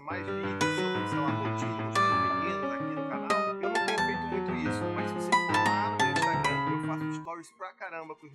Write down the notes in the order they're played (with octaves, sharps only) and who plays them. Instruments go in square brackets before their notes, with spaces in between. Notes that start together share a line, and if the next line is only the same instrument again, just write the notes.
[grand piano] G2
G3
G2
[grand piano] D#3 [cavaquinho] B4
[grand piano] F#3
G#2
D#3
A2
A2
A2
A2
[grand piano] G3 [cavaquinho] D5
[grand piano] F#2
F#2
G3
C#4
D#3
C#4
G#3
[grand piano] G3 [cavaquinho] D#5
[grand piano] G3
F4
[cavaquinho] A5
[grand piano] G3
[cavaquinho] G#5
[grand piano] E2 [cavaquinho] A5
[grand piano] E2
F#3
E2
G#2
F3
G#3
F3
[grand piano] F3 [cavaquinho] B5
[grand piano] G#2
[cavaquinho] A5
[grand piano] G#3 [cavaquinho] A#5
[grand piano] G#2
[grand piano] C#3 [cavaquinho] A5
[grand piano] E3 [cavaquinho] A5
[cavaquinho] A#5
[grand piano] D2
[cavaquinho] B5
[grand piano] C#3
D#3
D#3
D#3